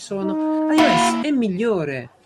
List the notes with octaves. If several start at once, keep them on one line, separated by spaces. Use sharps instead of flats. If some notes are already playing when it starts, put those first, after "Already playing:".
D#4
A#3 E4 F#4 F5 B5